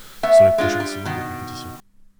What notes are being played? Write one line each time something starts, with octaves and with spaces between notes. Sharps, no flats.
A3 B3 E5
G#3 D4 F4
G3
B2 D#3